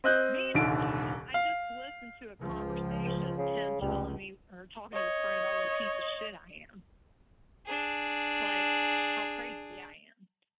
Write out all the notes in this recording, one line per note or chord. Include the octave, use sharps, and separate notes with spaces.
C4 D#5 F#6 G6
D#1 C2 D3 D#3 D7
F5
C#2 F3
C#3
F1 C#2 G3
C#5 D#5
D4 G#4